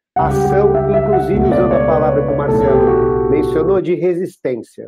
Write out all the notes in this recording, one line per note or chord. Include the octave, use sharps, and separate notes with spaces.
C#2 C#3 G3 F#5
G4
G4
G4
E5
E5
F#5
C#2 B2 A3
D5
C#5
B4
C#5
C#5
B1 A2 E3 A3 A4
G4
F#4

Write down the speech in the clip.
ação, inclusive usando a palavra que o Marcelo mencionou, de resistência.